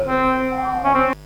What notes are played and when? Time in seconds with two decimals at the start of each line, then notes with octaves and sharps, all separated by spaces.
0.08 C4
0.84 C#4
0.94 C4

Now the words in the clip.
à